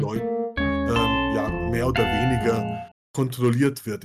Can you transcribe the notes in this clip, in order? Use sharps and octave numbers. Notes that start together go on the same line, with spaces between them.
A3 A#3
D#2 G#3 C#4 C#5
B1 C#4 A4 A5 C6
D#1 E2 F3
B2 F5 F#5 A5
F2 A#2 G#3